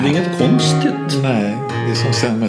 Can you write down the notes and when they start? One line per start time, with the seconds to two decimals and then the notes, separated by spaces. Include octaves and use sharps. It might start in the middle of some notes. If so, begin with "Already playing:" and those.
0.13 F3 F4
0.39 D#3
0.52 F#4
0.59 D#3
0.66 C#3
0.91 G#4
1.69 A#2
1.95 A#2
2.13 A#2